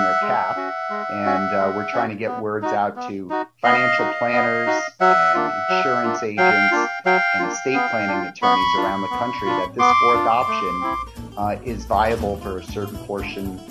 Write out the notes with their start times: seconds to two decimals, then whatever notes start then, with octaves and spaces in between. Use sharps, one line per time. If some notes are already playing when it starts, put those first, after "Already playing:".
Already playing: E5 F#5
0.22 G#3
0.56 C#4 F#4
0.90 G#3
1.25 C#4 F#4
1.60 G#3
1.93 C#4 F#4
2.27 B3
2.62 D#4 F#4
2.96 B3
3.30 D#4 F#4
3.64 B3 D#5 F5
3.99 D#4 F#4
4.33 B3
4.67 D#4 F#4
5.00 F#3 E5 F#5
5.34 A#3 D4 F4
5.69 F#3
6.03 A#3 D4 F4
6.37 F#3 F5 G5
6.72 A#3 D4 F4
7.05 F#3 F5 G5
7.39 A#3 D4 F4
7.74 B3
8.08 D4 F4
8.42 B3 B5 C#6
8.77 D4 F4
9.11 B3
9.45 D4 F4
9.79 B3 C6 D6
10.14 D4 F4
10.48 A3
10.81 C4 E4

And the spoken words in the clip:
their cap. And uh, we're trying to get words out to financial planners and insurance agents and estate planning attorneys around the country that this fourth option uh, is viable for a certain portion,